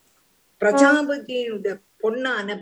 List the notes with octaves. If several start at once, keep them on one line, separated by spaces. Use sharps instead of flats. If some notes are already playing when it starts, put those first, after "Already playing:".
C#4